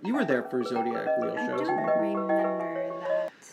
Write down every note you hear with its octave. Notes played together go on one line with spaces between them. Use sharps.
A#5
C#4 E5 G#5
G#4 B4
C#4
G#4 B4
C#4 G5 A#5
G#4 B4
C#4 D#5
G#4 B4
D#4
G4 B4
D#4 G5
E5
G4 B4 D#5 G5
E4
G4 B4
E4 D#5 G5
E5 G#5
G4 B4
G4 E5 G#5
C#5
G4
C#5 D#5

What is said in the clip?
You were there for zodiac wheel I shows, I don't maybe. remember that.